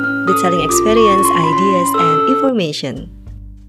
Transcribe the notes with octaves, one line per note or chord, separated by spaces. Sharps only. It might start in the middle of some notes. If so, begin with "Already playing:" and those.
Already playing: C#4 F6
A4 D#6
F4 D6
C#6
C#4
C6
B5
C#4 C6
A4 E6